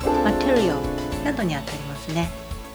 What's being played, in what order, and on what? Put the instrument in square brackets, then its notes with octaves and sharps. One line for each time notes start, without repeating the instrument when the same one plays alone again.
[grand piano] C4 D4 F4 G#4 A4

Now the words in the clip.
マテリアルなどにあたりますね、